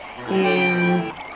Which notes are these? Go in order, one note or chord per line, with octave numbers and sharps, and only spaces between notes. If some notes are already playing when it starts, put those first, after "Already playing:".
B2
A2
B2
D3 G5
C#3
B2
A2